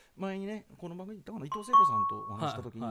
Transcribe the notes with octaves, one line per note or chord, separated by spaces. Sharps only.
C6
C#6